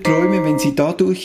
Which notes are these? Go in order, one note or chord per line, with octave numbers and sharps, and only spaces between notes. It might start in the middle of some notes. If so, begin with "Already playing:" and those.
D#4 C5 A#5 D6 B6 C7